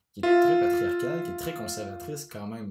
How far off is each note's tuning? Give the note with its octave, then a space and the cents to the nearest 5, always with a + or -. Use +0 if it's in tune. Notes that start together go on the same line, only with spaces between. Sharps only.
F4 +0 E5 +10